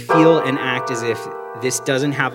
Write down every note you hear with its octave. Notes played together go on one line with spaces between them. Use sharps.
A3 A#3 G4 B4